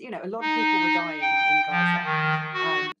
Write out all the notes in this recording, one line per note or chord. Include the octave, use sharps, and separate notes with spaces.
D#4
G5
F3
D#3
F#4